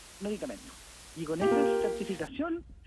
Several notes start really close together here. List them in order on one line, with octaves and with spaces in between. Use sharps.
G4 F4 A#3